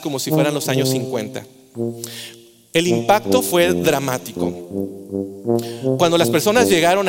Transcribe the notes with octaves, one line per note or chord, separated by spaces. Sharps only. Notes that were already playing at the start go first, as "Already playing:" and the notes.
D#3
C3
A#2
A#2
G2
F2
F2
G2
G2
A#2
C3
A#2
G2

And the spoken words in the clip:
como si fueran los años 50. El impacto fue dramático. Cuando las personas llegaron